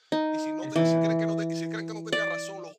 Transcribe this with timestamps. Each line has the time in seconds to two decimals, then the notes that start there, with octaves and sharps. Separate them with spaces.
0.12 D#4
0.76 E3
2.13 D5